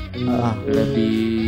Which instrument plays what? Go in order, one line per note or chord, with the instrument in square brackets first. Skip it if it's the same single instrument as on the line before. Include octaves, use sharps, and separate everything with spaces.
[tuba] B2
C#3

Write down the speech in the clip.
Heeh. Lebih